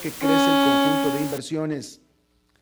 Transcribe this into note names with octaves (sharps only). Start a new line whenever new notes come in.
C#4